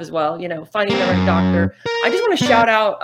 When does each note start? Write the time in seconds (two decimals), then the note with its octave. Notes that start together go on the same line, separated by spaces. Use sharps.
0.90 A#3 C4
1.12 F#2
1.86 A#4
2.42 B3 D5